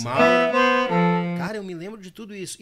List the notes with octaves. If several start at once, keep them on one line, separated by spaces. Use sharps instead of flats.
B3 E5
B3 C5
F3 A4